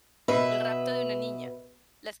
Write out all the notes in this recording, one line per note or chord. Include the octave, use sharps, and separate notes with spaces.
B2 B4 E5